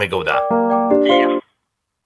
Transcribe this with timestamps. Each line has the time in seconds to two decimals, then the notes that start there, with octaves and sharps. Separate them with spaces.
0.12 A#4
0.31 D5 G5 D6
0.50 A#3 A#4
0.70 D5 G5 D6
0.90 D4 G4
1.09 F4 C5 F5 C6